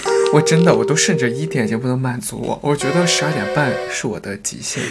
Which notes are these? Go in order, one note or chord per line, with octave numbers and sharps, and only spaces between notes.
G4 A#4
F#4 B4 C5 D5 E5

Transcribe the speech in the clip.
我真的我都甚至一点已经不能满足我，我觉得十二点半是我的极限。